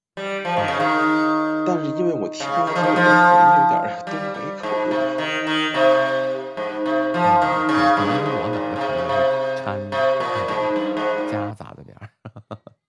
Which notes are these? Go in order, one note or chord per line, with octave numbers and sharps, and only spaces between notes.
G3
F3
D#3
C#3
D#3
C#3
D#3
F3
D#3
F3
G3
G3
G#2
C3
D#3
D#3
C3
G#2
C3
F3
D#3
C#3
G2
G#2
A#2
C#3
C3
C#3
C3
C3
A#2
G#2
G2
G#2
A#2